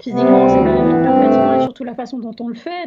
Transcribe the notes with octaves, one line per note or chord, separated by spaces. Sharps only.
C3 B3
G3
D2 C4
E3
E3 B3
G2
G2 C4
A3
C3